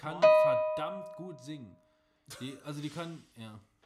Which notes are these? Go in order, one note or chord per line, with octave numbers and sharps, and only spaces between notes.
D#5 B5